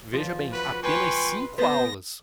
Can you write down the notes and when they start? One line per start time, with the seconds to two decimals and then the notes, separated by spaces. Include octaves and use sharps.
0.13 E2 F3
0.51 F#4 B4
0.83 B4 G5 G#5 C6 C#6
1.58 B3 B4 C5 A#6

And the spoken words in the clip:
Veja bem, apenas cinco aulas.